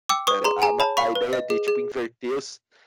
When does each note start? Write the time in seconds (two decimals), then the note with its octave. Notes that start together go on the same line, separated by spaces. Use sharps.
0.09 G5 D6 E6
0.27 B4 C#6 D#6
0.44 G#4 A#5 C6
0.62 G#4 G#5 A#5
0.80 C#5 A5 B5
0.97 F5 B5 C#6
1.15 B4
1.33 D#5
1.50 G#4
1.68 G#4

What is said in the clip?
Cara, a, a ideia de, tipo, inverter os.